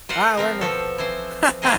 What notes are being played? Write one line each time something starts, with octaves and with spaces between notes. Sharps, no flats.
F4 A#4 C5 D5 F#5
F3 C4 A#4
B2 F3 C4 A4
E3 F3 C4 C5
G#3 A3 D#4 G#4 A#4 D#5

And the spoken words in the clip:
Ah, bueno.